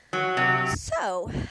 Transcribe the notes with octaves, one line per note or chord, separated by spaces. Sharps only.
F#3
C3